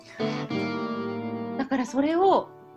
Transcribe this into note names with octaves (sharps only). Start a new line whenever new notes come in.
D3 A3 B3
A2 D#3 G3 A#3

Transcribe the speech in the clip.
うんだからそれを